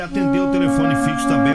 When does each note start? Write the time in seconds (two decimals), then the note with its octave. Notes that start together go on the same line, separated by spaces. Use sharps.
0.09 C#4
0.64 A#3
0.83 A#3
1.01 A#3
1.20 C#4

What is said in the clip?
atender o telefone fixo também